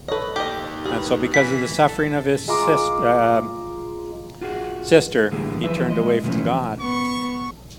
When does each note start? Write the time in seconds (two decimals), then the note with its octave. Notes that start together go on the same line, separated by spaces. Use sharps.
0.08 A4 B4 C#5 D#5
0.36 D#2 G4 D#5
0.86 G4 G#4 B4
1.34 E3 F#5 B6
1.87 A4
2.48 G#3 F4 A#5 D6
4.41 F4 F#4 G#4
5.31 A2 D3 E3 G3 A#3 G#4
5.64 E3 F3 E4 B4 E5
5.90 G#3 D#5
6.23 B2 E3 F3 A3 C#4
6.80 B3 C#6